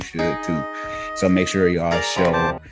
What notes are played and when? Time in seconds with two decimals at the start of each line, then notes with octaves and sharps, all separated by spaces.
0.19 D#4 G#4 D#5
1.91 G#4 A#4 D5 A#5
2.16 C3 F3 F4 B5
2.33 C5 A5 D6